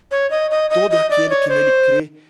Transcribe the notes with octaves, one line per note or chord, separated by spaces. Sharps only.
C#5
D#5
D#5
D#5
D#5
D5
C#5
C5